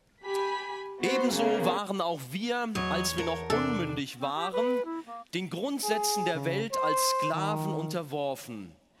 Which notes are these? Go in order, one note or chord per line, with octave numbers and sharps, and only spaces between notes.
G4 G#5 B5 B6
B3 F#4 C5
C#3 A#3 B3
E2 F#3 C#5 D#5 B5
A#4 F#5 A5
C3 C4 D4 A4
C4
G4
B4
E4
A#3
G#4
C#3
C5
D#3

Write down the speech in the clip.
Ebenso waren auch wir, als wir noch unmündig waren, den Grundsätzen der Welt als Sklaven unterworfen